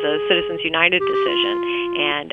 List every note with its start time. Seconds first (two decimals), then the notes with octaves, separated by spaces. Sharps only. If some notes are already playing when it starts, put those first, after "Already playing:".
Already playing: G#4
1.00 G4
1.13 G4
1.28 F4